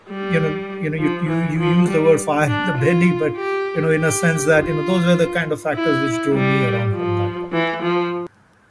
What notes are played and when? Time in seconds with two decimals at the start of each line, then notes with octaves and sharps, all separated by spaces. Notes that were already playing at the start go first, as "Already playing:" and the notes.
0.09 G3
0.99 F3
1.29 E3
1.58 F3
1.88 G3
2.48 D4
2.77 F4
3.36 G4
3.95 G4
4.56 F4
5.74 E4
6.34 G3
6.93 F3
7.53 E3
7.82 F3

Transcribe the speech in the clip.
you know you know you, you you use the word fire in the belly but you know in a sense that you know those were the kind of factors which drove me around from that point